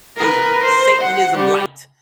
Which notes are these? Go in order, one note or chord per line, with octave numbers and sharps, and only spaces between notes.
A#4 B4
C5
F#5
G3 G4